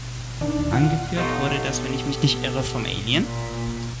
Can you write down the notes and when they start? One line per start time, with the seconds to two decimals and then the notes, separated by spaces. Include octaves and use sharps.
0.41 D#3 D4
0.57 D#2
0.72 F4 F#5
1.17 F#3 B3 D#4 F4 G4 A4
3.12 A#2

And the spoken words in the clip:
Angeführt wurde das, wenn ich mich nicht irre, vom Alien.